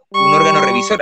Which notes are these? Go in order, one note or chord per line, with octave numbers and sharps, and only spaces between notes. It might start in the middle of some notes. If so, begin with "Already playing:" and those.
G3 C#6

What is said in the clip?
un órgano revisor.